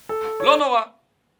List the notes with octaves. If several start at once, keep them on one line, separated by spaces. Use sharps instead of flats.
A4
C#5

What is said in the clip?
לא נורא.